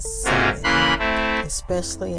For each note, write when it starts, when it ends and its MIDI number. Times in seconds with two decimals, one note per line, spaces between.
0.25 0.49 44
0.25 0.49 48
0.25 0.49 58
0.25 0.49 61
0.25 0.49 65
0.25 0.49 66
0.64 0.94 49
0.64 0.94 52
0.64 0.94 58
0.64 0.94 83
0.64 0.94 84
0.64 0.94 90
0.99 1.40 57
0.99 1.40 60
0.99 1.40 64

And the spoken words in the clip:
so many, especially